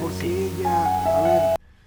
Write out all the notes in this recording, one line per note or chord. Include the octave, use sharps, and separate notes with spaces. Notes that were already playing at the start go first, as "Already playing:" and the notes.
Already playing: F#2 F#3
G#5
F#5
E5
F#5